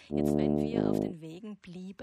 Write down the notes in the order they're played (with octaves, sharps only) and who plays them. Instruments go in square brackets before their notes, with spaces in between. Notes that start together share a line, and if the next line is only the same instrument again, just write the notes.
[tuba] D2
G#1